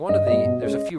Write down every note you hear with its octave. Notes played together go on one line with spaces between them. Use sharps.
G2 D#5
G3 B3 D#5
B2
G#3 C#4